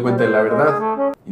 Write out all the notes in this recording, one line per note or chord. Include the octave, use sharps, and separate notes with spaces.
G3
C5
G#3
G#4
A3
C#4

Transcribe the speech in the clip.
cuenta de la verdad. Y